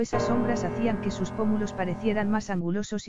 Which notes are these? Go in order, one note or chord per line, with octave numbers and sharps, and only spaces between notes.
E1 A#1 G#3 A#4 D#5 C6